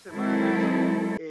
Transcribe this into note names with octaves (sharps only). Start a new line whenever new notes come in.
D#3 F#3 G#3 C4 E4 A4